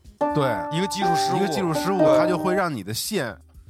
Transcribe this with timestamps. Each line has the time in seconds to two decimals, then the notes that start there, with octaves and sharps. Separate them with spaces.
0.21 D4
1.02 G4
1.75 D4
1.99 D#4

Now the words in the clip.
对，一个技术失误，一个技术失误，它就会让你的线